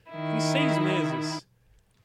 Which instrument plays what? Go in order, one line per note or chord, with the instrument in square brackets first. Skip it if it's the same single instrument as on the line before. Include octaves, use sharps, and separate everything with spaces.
[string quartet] D#3 E4